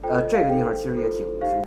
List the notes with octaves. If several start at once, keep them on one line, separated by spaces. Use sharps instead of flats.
F4 A4 C5 G5
D#5
F5
D#4 A4 C5 G5
F4 A4 C5
D#4 G4 C5 F5